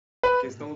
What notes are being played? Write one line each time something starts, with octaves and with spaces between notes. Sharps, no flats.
B4